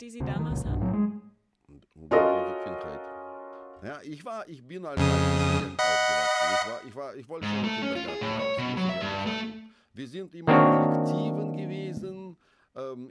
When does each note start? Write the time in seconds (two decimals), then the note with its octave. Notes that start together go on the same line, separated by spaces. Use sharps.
0.20 D2 C3
0.36 D#3 F3
0.49 D1 C#2 A#2
0.65 B1 G2 B2
0.80 A2 F#3
0.93 G#3
2.11 C#4 F4 F#4 A4 A#4 D#5
4.97 F2 C#3 D#6
5.79 D#5 F#5 B5
7.42 G#2
7.64 A3
7.82 C#4
7.95 F4
8.08 G#4
8.21 A2
8.40 C#5
8.58 B2
8.77 F#3
8.89 E5
9.01 G2
9.26 A3
10.47 D#3 A#3 C4 D4 F#4 C#5